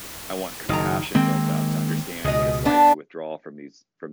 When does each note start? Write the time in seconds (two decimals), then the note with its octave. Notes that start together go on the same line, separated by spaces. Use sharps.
0.69 F#1 D#3 A#5
1.15 D#3 G#3 A#3 C4
2.24 C#2 B2 G#3 D#5
2.65 B3 D4